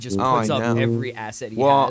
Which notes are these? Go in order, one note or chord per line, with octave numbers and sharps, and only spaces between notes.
G2
A2
A#2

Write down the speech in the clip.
just Oh, puts I up every asset he Well,